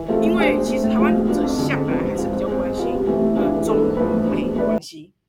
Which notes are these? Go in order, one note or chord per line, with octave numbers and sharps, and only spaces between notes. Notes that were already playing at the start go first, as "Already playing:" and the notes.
Already playing: E3
A3 C4 F4 A4
G#3
D4 G#4 C5
B2
A3 C4
A2
F3 G#3 C4 F4
B2
B3 D4 F4
F2
D3 G#3
F2
C3 F3 B3
G#2
G#3 C4 F4
G#2
G#3 C4
G#3
B3 F4 G#4
C3
E3 A3
C3
E3 G#3 D4 F4
E3
B3 D4 A4
G#2
F3 A3 E4 B4
E2
B2 G#3 D4
B2
A3 E4 B4 D5